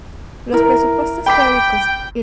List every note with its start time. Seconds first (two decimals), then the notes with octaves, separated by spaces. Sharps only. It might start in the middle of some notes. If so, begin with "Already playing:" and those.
0.53 E4 A#4
1.26 G5 B5 D6 B6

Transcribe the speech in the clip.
Los presupuestos teóricos y